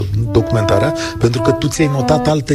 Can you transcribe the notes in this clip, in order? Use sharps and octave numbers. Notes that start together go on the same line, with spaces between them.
D4
E4
E4
C4
B3